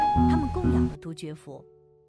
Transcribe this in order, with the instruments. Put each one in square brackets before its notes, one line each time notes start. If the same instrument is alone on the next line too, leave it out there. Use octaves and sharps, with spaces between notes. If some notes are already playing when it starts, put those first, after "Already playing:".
Already playing: [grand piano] G#5
[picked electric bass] E2 B2
E1
E2 B2